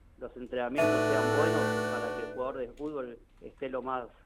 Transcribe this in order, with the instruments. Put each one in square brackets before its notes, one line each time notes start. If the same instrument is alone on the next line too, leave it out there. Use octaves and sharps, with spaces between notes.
[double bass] A2 A3 [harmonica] D4 F#4 [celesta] D#4 E5 D#7 [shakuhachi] B4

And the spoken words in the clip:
los entrenamientos sean buenos, para que el jugador de fútbol esté lo más